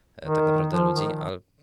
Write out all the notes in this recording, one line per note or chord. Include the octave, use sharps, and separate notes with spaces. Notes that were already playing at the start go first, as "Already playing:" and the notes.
D#3
F3
D#3